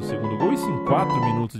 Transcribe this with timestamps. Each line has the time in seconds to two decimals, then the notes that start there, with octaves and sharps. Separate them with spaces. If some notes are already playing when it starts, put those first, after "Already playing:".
Already playing: D3 G#3 B3 F4
0.09 C#5
0.24 B5
0.40 F3 G#3 C#4 F4 A5
0.63 B5
0.86 D3 F3 B3 C#6
0.99 B5
1.10 B5
1.23 A5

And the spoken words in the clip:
o segundo gol. Isso em 4 minutos